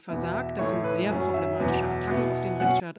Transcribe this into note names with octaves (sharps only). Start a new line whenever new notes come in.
E2 B2 B3 E4
E5
A2 E3 A3 E4 C#5
B4
F#2 F#3 C#4
E5
E2 B2 F#3 B3
B2 B3 E4
B2 F#3 C#4 F#5